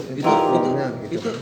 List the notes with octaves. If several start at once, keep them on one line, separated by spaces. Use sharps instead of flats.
E3 G3 D#4 F4 G4 A#4